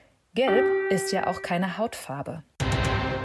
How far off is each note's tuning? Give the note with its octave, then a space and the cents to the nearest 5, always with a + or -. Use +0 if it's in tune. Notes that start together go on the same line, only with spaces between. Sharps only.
G4 -25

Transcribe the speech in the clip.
Gelb ist ja auch keine Hautfarbe.